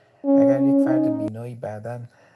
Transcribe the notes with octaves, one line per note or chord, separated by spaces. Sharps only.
C#4
C#4
D#4